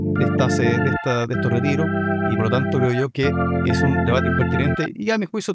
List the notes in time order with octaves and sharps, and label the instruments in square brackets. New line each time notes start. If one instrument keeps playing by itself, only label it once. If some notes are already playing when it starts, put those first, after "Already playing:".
Already playing: [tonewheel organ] G2 D3 F3 A3
D5 F5
F5 A5
G2 E3 G3 E5 G5
F2 C3 F3 A3 D5 F5
F5 A5
E5 G5
F5 A5
E5 G5